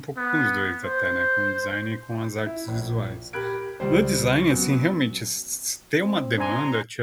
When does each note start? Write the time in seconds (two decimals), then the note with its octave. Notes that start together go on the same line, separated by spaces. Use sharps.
0.17 B3
0.85 C5
2.46 E4
2.68 A#1
3.33 G4 A#4 B5 F#6 G#6 D7
3.80 C#2 G3 C5
4.49 F#3 B3 C#4
6.01 C4
6.38 D4 G#5 A#5 C6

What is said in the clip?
pouco com os dois até, né? Com design e com as artes visuais. No design, assim, realmente, ter uma demanda te